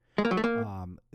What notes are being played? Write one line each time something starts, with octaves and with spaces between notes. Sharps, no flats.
G#3
A#3
F#3
A3
A#3